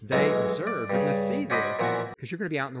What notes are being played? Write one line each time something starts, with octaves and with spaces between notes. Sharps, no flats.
B1 E3 G#3 F#4 A#5
D5
G2 C#3
C#4 F#4 C5 D5 D#5 B5
A#2 E3 F3 B3 F#4